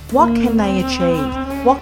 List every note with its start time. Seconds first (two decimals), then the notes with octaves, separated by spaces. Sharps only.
0.16 A#3
0.60 C4
1.47 C#4